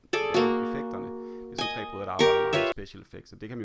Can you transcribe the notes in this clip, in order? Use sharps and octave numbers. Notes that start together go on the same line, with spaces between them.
G#4 A4 D5
A#3 F#4
D#5 G#5
G4 A#4 C#6
F4 B4 C#5 E5